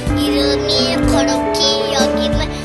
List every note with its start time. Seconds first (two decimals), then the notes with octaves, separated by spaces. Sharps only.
0.10 D4
0.27 G#4
0.44 G#4
0.61 D5
0.79 B3
0.95 D4
1.13 E5
1.29 A5
1.46 G#4
1.63 C#5
1.80 A4
1.98 D5
2.14 A3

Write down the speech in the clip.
이름이 거룩히 여김을